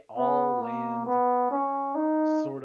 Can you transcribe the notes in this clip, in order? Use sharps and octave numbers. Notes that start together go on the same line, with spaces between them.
B3
A#3
B3
C#4
D#4